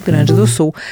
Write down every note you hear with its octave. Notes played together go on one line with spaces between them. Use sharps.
A#2 G3 C4
A#2 G4